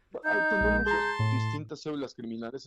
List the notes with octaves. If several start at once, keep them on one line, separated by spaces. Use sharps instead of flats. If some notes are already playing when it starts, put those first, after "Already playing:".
D#4 G6
A#1 G#3
G#4 A5 A#5 C6
A2